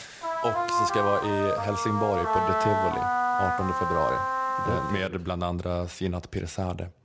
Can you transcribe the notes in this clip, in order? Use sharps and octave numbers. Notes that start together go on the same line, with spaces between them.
E4
F4
F4 G4
D#4
A#3
A3
B3
C4